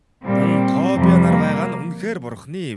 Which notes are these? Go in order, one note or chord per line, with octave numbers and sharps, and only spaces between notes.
A#2 G3 C4
F2 C3 G3
A#3